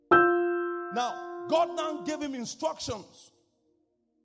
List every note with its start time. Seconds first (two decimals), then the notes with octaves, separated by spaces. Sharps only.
0.11 F4 E6 G6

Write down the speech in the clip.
Now, God now gave him instructions